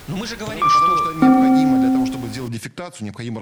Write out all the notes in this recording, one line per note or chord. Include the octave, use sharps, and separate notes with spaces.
D6
C4